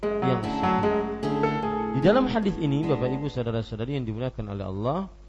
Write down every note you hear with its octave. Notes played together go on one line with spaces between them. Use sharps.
F#2 G#3
F#3
D3 A3 C#4 E4
F#3
F#2 G#3
D3 A3 C#4 E4 G#4
A4
A2 G#4
G#3 B3 D4
A2
G#3 B3 D4